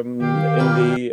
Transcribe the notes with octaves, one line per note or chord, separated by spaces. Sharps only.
D#3 G4 F5
A#2 B4 F6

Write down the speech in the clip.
um, in the